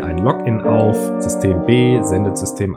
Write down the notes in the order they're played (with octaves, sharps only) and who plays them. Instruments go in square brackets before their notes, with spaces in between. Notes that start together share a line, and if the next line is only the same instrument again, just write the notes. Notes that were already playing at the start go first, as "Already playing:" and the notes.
Already playing: [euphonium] F#3 [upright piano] D4 F#4
[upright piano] A#3 D4
[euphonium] D#3
[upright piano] C4